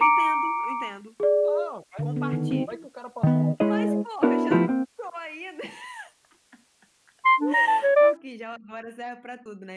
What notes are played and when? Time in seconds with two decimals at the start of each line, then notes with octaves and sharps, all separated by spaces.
0.01 A#5 D6 C#7 D7
1.20 G#4 D5
1.99 D3
2.16 B3
2.33 D#3
2.51 C4
3.23 D#3 B3
3.60 G#3 E4 G#4 C#5 D#5
4.23 B3 D4 E4 F#4 A#4 C#5
4.51 F3 A3 B3 E4 F4 G4
4.67 A#3 C4
7.25 C6
7.40 D4
7.54 A#5
7.68 A5
7.83 C#5
7.96 D5